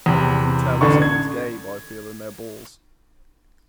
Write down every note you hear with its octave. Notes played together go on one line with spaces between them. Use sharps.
E2 C3
A1 D3 C#6
G#6